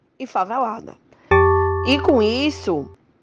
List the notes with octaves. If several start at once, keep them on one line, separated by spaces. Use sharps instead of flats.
F2 G4 A5 C#6 D6 A6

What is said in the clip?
e favelada. E com isso,